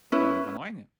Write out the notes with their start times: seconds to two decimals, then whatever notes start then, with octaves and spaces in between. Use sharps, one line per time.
0.12 C#4 E4 B4